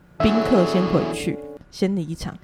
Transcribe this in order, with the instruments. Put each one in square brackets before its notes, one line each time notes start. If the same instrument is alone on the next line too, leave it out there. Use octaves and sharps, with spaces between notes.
[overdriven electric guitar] E2 F#3 [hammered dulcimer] D3 C#4 [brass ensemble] E4 G#4 [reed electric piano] E5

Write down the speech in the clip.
宾客先回去，先离场。